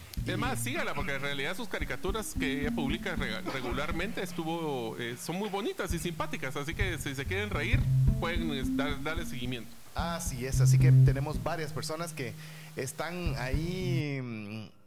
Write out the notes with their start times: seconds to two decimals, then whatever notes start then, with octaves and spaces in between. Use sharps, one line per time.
0.17 A#2
0.44 A#2
1.00 F#3
1.81 C#4
2.08 D#4
2.36 C4
2.62 A#3
2.89 A3
3.17 F#3
3.71 F#3
3.91 F#3
3.98 F3
5.90 D#3
6.72 A2
6.80 A#2
6.88 A2
6.99 A2
7.26 F#2
7.53 A#2
7.73 A#2
7.80 C3
8.07 A3
8.36 A#3
8.63 C4
8.90 C#4
9.16 A#3
9.44 A#3
9.98 F3
10.26 D#3
10.53 C3
10.80 C3
11.08 C#3
11.34 D#3
13.26 C#3
13.53 D#3
13.81 C3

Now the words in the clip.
Es Y- más, sígala, porque en realidad sus caricaturas que ella publica regularmente estuvo, eh, son muy bonitas y simpáticas. Así que si se quieren reír, pueden dar- darle seguimiento. Así es, así que tenemos varias personas que están ahí mm,